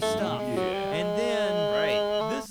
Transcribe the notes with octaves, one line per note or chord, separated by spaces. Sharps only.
A3
G#3
G#3
F#3
G3
G#3
A3